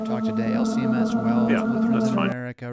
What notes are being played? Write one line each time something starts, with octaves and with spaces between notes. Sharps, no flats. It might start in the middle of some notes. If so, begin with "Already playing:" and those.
Already playing: A3
A3
A#3
A3
A#3
A3
A#3
A3
A#3
A3
A#3
A3
A#3
A3
A#3
A3
A#3
A3
G3